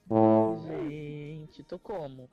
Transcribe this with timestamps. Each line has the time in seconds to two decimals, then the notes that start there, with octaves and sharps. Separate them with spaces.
0.11 A2